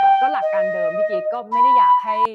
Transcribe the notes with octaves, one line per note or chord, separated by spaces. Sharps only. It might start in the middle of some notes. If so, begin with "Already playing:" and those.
Already playing: G5
D#5
B5
B5